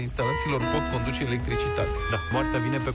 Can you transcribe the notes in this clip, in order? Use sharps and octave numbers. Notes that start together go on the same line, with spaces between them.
A#4 B5
B3 E4
B3
G#4
D6 G#6
D#4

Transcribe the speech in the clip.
instalațiilor pot conduce electricitate. Da, moartea vine pe